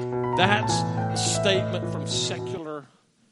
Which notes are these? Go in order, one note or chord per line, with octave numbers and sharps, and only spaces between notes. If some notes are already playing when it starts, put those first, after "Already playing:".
Already playing: B2
B2
B5
A#5
A2 A5
A5
E3 G#5
A2 G5
F#5
E3
E5
A2 D#5
E3
B2
B2